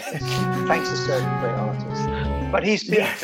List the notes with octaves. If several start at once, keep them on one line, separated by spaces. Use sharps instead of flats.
C3 F#4
F#3
C4 F#4
C4
C3
C3
F#3 G#4
C3
G#3
G#3
C#3 A4
C#2
C#2
C4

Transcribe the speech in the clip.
Thanks to certain great artists, but he's been,